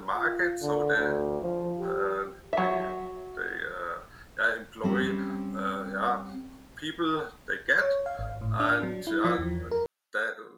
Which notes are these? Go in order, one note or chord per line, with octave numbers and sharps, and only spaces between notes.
F4
D3
D2
F3
G4
F#3 E5
G3 C4 C#4
C#5
F5
G#1
A2
D4
F#3
E4
F3
E2
A#4